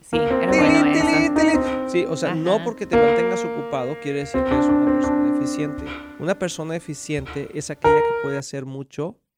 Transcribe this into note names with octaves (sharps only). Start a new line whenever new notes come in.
A#3
C4
C4
D4
C4
D4
D#4
C4
A#3
C4
D4
D4
C4
D4
A#4